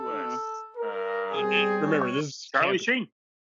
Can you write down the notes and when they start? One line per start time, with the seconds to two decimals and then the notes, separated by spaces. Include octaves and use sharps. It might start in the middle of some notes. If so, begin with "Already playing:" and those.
Already playing: A4
0.77 A#4
1.32 B2 G3 C4 G#4
1.87 C#5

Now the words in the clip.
U.S. Uh, Remember, this is Charlie Sheen.